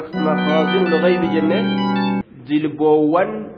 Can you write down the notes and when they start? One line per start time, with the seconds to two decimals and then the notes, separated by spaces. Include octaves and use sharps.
0.13 F#3 B3 D4 B5
0.38 G5
0.49 F#5
0.68 G5
0.86 A5
1.04 A5
1.22 B2 G3 C#4 F#5
1.36 E5
1.50 G5
1.64 G5
1.78 B5
1.96 A5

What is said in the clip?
makhaazinu lghaybi jenne dilboowwan